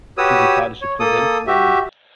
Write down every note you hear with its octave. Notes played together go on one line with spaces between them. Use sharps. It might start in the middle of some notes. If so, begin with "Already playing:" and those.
F#4 G4 B4 C#5 D#6 E6
C#5
A#3 A4 D#6
F#4 G4 E5